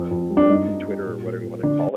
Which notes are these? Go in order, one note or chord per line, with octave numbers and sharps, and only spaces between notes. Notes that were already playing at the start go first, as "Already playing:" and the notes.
Already playing: F2
F2
G3
D4
G2 D#4
G2
G3
A#2
A#2
A#2
D3 D4